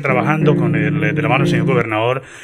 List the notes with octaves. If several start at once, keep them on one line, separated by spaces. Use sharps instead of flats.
D#3 G3
D3 F3
D3
D#3
D3
D3 F3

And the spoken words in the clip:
trabajando con el de la mano del señor gobernador